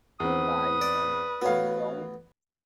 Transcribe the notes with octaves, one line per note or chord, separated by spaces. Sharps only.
E2 C4 B4 D#6
D5
A1 B3 F#4 C#5 F5